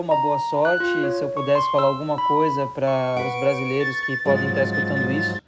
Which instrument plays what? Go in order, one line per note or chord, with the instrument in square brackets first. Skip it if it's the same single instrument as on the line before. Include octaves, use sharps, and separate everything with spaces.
[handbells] A#5
F#6
F4
C#5
C#6
C6
E6
B5
[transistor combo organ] C#6
[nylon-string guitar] B4 F#5 [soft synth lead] D7
[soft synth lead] A6
[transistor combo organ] G#2 F3 F#3 [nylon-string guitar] G#3 C#4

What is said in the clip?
uma boa sorte. Se eu pudesse falar alguma coisa para os brasileiros que podem estar escutando isso,